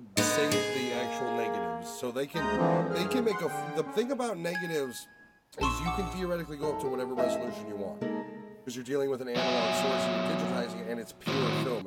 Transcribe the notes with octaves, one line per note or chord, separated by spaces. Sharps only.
D3 B3 D#5
G#4
A#3
D2 G#3 A#5 D#6 G6
D3 E3 F3 C4
G2 G#4 F6
F#5 C6
D3 G5
C#4
G#5 G#6
A#1 A5 C6 C#6 E6
F#5 D6
F#2 D#4 A4
G4
F2 A3 E4 D#5 E5 G#5
G#3
G#3 A#3 D#4 G#4 A4
F#3 B3 E5 G#5
A2 D#3 C4 E4 F#4